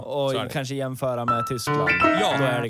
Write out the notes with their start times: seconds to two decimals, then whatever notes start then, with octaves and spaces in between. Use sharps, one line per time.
1.28 E6
1.67 D3
1.86 F6 A6 B6 C#7 D7 E7
2.00 D#4 E5 E6 E7
2.17 F#5
2.31 C#3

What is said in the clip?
och kanske jämföra med Tyskland. Ja. Då är det